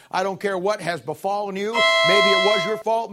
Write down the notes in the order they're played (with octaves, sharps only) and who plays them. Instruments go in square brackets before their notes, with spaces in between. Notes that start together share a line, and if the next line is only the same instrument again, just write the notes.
[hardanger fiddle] E5 C6